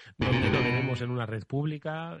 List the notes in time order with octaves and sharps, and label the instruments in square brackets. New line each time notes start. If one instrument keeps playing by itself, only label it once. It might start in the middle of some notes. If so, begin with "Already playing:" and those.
[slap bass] G#2
A#2
G2
B2